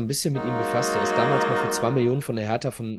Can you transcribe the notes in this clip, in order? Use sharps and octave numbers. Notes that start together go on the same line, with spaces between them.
F#3 G#3 A#3 D#4 F4 F#4